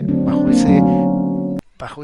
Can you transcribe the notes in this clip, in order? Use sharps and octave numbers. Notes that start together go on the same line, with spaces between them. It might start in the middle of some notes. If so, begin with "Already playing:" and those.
Already playing: D3 F#3 A3
C4 D4
C4 D4
A#3 C4
D3 F#3 A3 C#4
C4